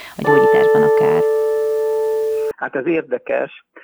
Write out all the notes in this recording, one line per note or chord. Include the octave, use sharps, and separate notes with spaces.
A4 D5